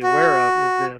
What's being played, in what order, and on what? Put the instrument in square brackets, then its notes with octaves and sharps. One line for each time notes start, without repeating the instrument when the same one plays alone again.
[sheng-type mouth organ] F#4